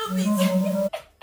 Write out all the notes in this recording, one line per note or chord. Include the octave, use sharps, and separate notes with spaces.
F#3
G#3
F#3
F#3
G3
G3